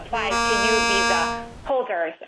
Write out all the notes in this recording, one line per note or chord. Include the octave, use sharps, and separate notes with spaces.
A3
A#3